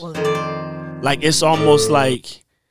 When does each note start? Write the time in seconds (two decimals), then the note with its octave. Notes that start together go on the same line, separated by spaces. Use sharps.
0.15 F2 D#3 C5
0.25 D5
0.35 C5
1.53 A2 F3 D5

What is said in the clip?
all of them. Like it's almost like